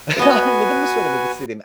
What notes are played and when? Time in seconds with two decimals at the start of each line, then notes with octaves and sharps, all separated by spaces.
0.19 B3 F#4 B4 D#5 G#5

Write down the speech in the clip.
Anladın mı söylemek istediğimi?